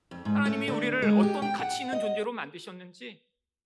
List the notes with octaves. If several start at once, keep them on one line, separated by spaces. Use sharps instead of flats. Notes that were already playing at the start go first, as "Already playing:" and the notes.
F2
G#2
A3
D3
G#3
G4
G5
F#5
D#5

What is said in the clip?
하나님이 우리를 어떤 가치 있는 존재로 만드셨는지,